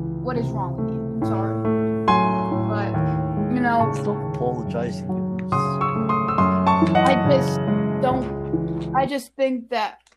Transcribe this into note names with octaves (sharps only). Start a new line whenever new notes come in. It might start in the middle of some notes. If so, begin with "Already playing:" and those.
Already playing: C#2 E3
C3
A3
A2
A3
F#3 G#5 C6
A2
D#2
G#3
C#3 A5 C#6
D#2
F#2
F#3
C#3 C6 D#6
C#6 E6
A3
C6 D#6
E6
F#2 C6 D#6
A5 C#6
E3
D#5 F#5
C#3
G#3
C#2
E3